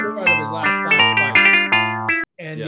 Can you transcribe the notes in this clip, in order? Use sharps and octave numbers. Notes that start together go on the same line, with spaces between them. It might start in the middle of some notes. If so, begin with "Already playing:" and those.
Already playing: A3 D4
A2 C5
G3 D4
A4
A2 A#4
G4
G3 D4 F4
G4
F4
A2 F4
E4